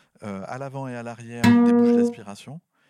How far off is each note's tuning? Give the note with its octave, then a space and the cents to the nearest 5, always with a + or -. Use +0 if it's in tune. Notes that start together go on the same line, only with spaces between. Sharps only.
A#3 +40